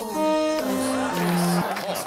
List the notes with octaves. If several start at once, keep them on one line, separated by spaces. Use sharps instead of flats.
D#4
C4
F3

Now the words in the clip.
Un, dos, tres, avanza.